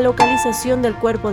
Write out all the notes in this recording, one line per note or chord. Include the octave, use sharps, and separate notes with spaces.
A5